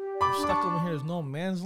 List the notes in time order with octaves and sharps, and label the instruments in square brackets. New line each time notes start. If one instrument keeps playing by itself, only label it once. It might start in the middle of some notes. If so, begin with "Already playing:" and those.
Already playing: [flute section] G4
D5
[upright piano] B5 D6
[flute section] D4
[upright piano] D6
A5 C#6